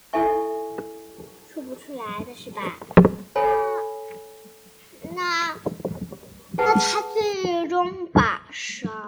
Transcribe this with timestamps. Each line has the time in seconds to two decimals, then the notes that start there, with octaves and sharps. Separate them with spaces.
0.13 E4 A4 E5 G#5 C#6
3.36 A4 C#5 G#5 B5
6.58 G#4 B4 F#5 A5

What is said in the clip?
出不出来的是吧？那那那他最终把什